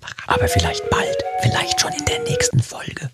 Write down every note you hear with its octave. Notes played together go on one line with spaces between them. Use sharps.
B4
F5
G#4
A#4
C#5
F#5
F4
F#5
D4
A#4
B4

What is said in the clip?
Aber vielleicht bald. Vielleicht schon in der nächsten Folge.